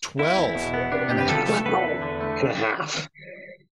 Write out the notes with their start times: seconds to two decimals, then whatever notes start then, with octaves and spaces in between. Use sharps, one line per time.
0.19 E2 E4
0.37 E2
0.55 B2
0.74 B3
0.92 C3 D4
1.10 C3 G4
1.21 B4
1.29 F3 A4
1.47 A3 A4
1.65 E2 B4
1.84 E2
2.02 D3
2.21 A3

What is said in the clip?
12 and a half. 12 and a half.